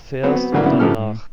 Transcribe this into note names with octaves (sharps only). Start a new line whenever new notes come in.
F#3 B3 C4 F#4
B3
G#2 D3 E3 F#3 G3 A#3
C#3 B3 E4
A#1 C#3 F3 G4 A4 F6